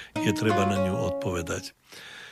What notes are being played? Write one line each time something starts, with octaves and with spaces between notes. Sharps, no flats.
D#4
F#3 F4
C#4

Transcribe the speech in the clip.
je treba na ňu odpovedať.